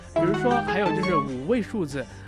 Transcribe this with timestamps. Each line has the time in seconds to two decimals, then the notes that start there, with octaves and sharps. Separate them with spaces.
0.16 D#3 G#3 E4 E5
0.34 F#4 F#5
0.51 G4 G5
0.68 G#4 G#5
0.86 D#3 G#3 A4 A5
1.03 C#5 C#6